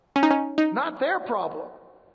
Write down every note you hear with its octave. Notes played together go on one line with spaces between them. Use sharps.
C#4
D#4
C#4
D#4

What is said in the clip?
Not their problem.